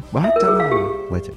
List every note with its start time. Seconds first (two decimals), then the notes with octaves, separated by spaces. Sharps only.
0.24 E5
0.36 A#4
0.48 G#4
0.60 F5
0.72 G4